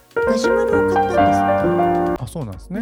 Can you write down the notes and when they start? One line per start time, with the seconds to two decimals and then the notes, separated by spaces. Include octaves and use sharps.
0.16 A#4
0.27 A#3 C5
0.44 A#4
0.49 C5
0.72 G2 A#4
0.96 G5
1.13 D5
1.17 G2 F5
1.48 D5
1.64 F3
1.78 F5